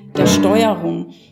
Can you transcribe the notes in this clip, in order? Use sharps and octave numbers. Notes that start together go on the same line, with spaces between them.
D3
B2
F#2
G2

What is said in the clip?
der Steuerung.